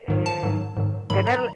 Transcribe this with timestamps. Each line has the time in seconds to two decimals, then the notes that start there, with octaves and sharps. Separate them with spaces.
0.08 G#2 D#3 F#3
0.26 A5
0.43 G#2 D#3 F#3
0.77 G#2 D#3 F#3
1.10 G#2 D#3 F#3 B5
1.27 A#5